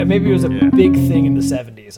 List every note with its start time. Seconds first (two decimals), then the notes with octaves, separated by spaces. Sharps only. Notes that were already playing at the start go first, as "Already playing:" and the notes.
Already playing: F1 C#4
0.09 F2
0.26 C3
0.44 F1
0.61 F1 C#4
0.73 C4
0.79 F2
0.85 C#4
0.96 C3
1.14 F1 C#4
1.32 F1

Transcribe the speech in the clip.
It- maybe it was a Yeah. big thing in the '70s.